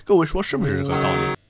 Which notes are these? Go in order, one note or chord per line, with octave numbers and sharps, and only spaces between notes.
C#3
D#3 F#3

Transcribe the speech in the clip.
各位说是不是这个道理？